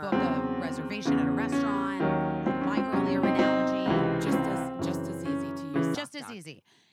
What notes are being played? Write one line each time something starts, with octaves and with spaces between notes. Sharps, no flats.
E2 C#3 F#3 C4
E2 C#3 E3 C#4
C#4
D#2 D#3 F#3
C4
C#4
C4
E2 C3 F#3 C#4
C#4
C4 D#4
C4 D#4
C#2 C3 E3
C#4
C4
F#2 C#3 E3
C#4
C#3 E3